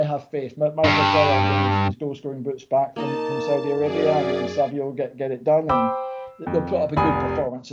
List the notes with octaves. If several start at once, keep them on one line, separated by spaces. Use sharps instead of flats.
G2
A#3 D#4 D#5 A5
F#2 G#4 D5
C5 G5 B5 D6 E6
F2
F1 C2 G#5 B5 D#6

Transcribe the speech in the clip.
I have faith. Mao Hosoya will bring his, his goal scoring boots back from, from Saudi Arabia, and, and Savio will get get it done, and they'll put up a good performance